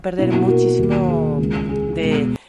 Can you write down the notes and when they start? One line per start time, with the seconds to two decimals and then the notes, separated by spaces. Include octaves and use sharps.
0.18 B2 A#3 E4
0.34 F#4
0.49 A#4
0.79 D#2 D#3 A#3
1.09 G#4
1.39 C#2 C#3 G#3
1.69 G#4
1.99 B2 G#3 B3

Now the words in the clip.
perder muchísimo de...